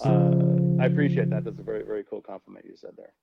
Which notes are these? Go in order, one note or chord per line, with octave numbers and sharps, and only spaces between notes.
C#3 F3